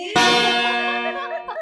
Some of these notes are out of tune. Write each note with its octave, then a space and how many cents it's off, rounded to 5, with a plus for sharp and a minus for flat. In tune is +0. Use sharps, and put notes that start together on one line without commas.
A#3 +30 F#4 -40